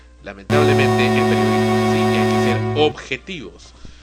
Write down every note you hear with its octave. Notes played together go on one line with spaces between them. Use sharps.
A2 F#4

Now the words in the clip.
Lamentablemente el periodismo es así y hay que ser objetivos.